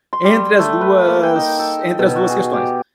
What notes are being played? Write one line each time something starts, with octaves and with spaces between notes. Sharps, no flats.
C6
G3
A3
B4
A#3
G5
D#4
A4
B2
F#4
G#4
G4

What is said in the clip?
entre as duas entre as duas questões.